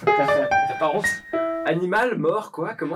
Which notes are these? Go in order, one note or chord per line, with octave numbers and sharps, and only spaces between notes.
G#4
D5
G5
A#6
E4